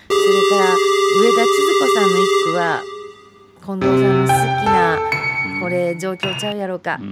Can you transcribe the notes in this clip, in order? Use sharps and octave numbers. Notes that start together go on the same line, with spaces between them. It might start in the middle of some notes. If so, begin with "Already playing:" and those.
G4 G#4 D6
C3
G5
A4
C#7
F7